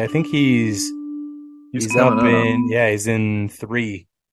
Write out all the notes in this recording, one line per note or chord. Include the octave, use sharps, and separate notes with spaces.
D4
B3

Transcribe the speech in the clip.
I think he's he's, he's up in yeah he's in three